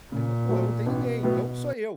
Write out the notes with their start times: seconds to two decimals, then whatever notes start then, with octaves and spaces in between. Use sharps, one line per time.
0.12 A#2 C#3
0.49 F#3 A3 C4
0.86 A1 B2
1.23 A2 F#3 B3